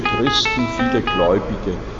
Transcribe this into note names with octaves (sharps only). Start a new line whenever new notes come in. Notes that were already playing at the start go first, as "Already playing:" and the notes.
G#4
G#4
A4
E4
C4
G#4